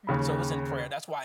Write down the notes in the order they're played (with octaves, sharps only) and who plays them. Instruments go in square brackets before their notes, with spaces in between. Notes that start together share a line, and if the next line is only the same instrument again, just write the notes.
[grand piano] D#2 C#3 B5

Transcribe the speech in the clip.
Mm-hmm. So it was in prayer. That's why.